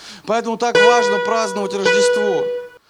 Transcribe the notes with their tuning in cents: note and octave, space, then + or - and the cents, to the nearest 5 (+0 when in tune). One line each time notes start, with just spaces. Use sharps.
B4 -25
B4 -15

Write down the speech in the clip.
Поэтому так важно праздновать Рождество.